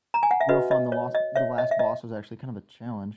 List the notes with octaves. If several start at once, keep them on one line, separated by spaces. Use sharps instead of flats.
A#5
G#5
F#5
E5
F#4 B4 D#5
D#5
C#5
D#5
C#5 E5
D#5
E5
D#5